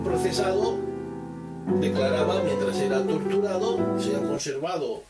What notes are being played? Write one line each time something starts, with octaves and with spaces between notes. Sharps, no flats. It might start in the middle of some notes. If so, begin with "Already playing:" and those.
Already playing: E2 C3 E3 A3
F#4
F#4
F#4
G4
G2 F#3 B3
C5
B4
A4
C5
B4
F#4
G4
A4
G4
F#4
G4
F#4
A2 G3 B3 E4
E4